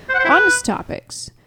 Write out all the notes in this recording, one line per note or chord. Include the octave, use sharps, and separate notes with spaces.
C5
F#5
C5
E4
B4